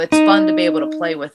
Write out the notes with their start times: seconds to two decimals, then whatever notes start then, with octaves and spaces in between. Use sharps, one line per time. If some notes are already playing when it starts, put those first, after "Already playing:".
0.12 D#4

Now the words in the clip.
it's fun to be able to play with